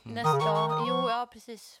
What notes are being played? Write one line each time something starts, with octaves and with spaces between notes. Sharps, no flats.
D#3 D#6
C#3
D#3 C#6
C#6
D#6
C6
F3 C#6